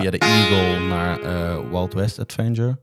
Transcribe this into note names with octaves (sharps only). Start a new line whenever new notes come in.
G#3 F4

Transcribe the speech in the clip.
via de Eagle naar eh, Wild West Adventure.